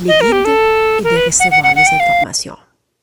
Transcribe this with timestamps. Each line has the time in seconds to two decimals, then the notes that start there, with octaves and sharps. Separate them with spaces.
0.08 D#5
0.21 A#4
0.32 G4
0.45 A4
1.04 A#4
1.16 B4
1.40 F#5
1.51 F#5
1.63 F#5
1.76 F#5
1.87 G5
2.00 F5